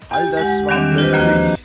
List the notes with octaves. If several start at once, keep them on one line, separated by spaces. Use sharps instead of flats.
E2 G4
G#3 G4 F#5
D#3 E3 G3 C4 D4
F4 G4 B4 C5 D#5
D#2 F3 A#3 D4 F#4 D#5